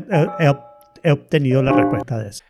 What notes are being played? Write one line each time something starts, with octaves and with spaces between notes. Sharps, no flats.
G#5
D5 E6
D5
D4 D#4 F4 G4 C5 F5